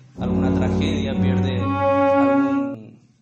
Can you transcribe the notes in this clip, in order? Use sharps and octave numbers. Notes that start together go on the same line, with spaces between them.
A1 F#2
G2 F#3
C#4